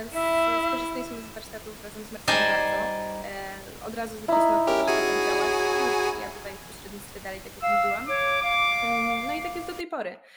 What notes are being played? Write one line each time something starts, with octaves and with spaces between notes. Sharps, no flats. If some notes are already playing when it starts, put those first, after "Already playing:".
E4 E5
G3 D#4 C5 D5 G#5 A5
D#4 E4
C#4 G4 A#4
F#4 G#4 G#5
F5 E6
C#5 D6
F5 D6